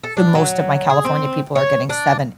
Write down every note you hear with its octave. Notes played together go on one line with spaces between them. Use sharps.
A4
D4
F#3
G#4
C4
C#5
D4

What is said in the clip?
So most of my California people are getting seven,